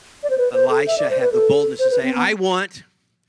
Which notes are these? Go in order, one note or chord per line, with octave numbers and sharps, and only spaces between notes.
D5
C5
B4
C5
A4
E5
D5
C5
B4
A4
C5
B4
C4
B3